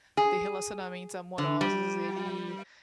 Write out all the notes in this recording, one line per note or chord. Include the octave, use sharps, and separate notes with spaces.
G#4
D3
G3